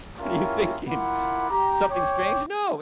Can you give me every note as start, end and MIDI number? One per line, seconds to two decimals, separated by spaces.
0.20 0.77 58
0.20 0.77 61
0.20 0.77 64
0.20 0.77 65
0.20 0.77 67
0.20 0.77 70
0.89 1.48 64
0.89 1.48 65
0.89 1.48 70
0.89 1.48 78
0.89 1.48 83
0.89 1.48 86
1.51 1.85 67
1.51 1.85 82
1.89 2.43 73
1.89 2.43 79
1.89 2.43 86